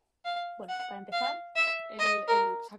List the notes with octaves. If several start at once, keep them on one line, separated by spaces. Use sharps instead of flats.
F5
F#5
F5
E5
D#5
A#4